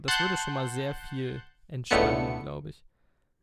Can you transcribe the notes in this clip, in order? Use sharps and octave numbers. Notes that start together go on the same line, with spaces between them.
F#5 A5 C6 F#6 G6
C#2 A2 D3 A3 B3 C#7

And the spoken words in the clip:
Das würde schon mal sehr viel entspannen, glaube ich.